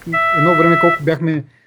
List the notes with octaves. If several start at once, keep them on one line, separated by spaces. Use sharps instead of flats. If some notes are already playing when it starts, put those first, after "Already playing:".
E5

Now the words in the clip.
едно време колко бяхме